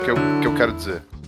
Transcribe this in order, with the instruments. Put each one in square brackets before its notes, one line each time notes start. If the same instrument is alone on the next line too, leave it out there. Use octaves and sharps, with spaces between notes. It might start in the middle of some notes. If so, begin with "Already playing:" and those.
Already playing: [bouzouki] F#3
[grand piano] D3 [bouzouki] E4